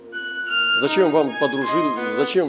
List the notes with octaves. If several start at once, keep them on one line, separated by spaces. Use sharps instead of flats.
F#6
F6
D#4
G#5
D#5 C6
B3